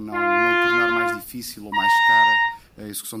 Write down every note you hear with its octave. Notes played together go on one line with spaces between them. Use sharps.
F4
A#5